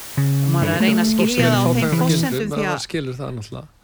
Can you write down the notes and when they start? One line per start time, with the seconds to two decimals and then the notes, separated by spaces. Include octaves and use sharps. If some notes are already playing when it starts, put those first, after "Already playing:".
0.17 C#3
0.61 G2
0.80 A3
1.39 B2
1.92 E3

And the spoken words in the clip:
og maður er að reyna að skilja það á þeim fórsendum því að